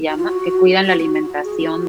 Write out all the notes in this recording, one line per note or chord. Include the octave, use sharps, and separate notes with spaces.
F#4
F4
F#4
F#4
F#4
F#4
F4
F#4
G#4
F#4